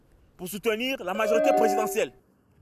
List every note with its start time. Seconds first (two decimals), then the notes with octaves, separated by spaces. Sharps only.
1.15 C#5
1.25 D#5
1.34 D4
1.44 F#5
1.54 G4